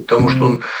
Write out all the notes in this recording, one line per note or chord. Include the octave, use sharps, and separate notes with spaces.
C3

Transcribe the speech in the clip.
потому что он